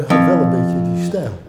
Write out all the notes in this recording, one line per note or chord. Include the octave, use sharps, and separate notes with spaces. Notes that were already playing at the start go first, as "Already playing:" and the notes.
F2